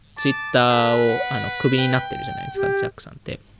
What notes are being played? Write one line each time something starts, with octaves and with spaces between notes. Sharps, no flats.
A5 D6
A4 B4
F#5
G5
G4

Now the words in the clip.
ツイッターをあのクビになってるじゃないですかジャックさんって。